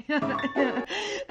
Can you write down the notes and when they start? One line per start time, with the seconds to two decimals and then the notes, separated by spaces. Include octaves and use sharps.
0.22 G#2 C#3 E5 D6
0.34 C#6 A6
0.55 D4 F#4 G#4 A#4 C#5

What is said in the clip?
Ya,